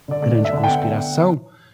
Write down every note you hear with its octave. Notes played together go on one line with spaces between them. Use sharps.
D3 D5
A3 D5
D4
E5
D3
G5
B3 F#5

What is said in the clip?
grande conspiração